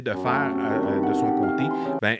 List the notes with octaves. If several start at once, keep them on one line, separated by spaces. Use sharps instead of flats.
F#2
A3
C3
D#3
G2
F#5
G4
F5
E3
C6
C#3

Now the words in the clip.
de faire de son côté, ben,